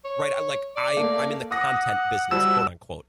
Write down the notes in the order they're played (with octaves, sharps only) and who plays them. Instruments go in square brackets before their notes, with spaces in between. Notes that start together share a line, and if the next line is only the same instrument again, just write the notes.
[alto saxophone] C#5
D5
[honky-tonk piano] A3 A#3
[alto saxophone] F#5 [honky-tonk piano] D6 D#6 A#6
[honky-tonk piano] F3 G3 [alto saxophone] F#4 [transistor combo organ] E6